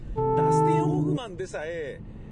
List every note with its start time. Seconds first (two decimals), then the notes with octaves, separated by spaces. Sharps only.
0.18 C3 A4
0.37 D#3
0.54 D#3
0.73 D#3
0.79 D3
0.93 D#3